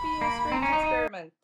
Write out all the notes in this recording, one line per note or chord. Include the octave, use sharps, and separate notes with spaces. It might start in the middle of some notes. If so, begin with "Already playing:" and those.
Already playing: B5
A#3
C4 A#5
C#4
D#4
D#4